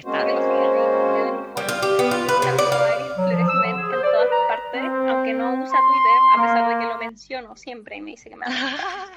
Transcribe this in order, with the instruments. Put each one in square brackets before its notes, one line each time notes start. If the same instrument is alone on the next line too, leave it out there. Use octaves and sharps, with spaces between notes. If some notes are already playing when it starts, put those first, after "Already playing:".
[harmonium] G#3 A#3 C4 C#4 F#4 C5
[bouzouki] G3
F4
G4
B3
F4
B4
C3
D5
F5
[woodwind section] F#3
F3
E6
D3
G#4
C5
D5
B4
A#5
[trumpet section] C4
C6
A#3